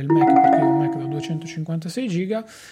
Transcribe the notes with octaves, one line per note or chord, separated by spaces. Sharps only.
E4
F#5
C#4 F5
F#5
C#4 F5
E5
E4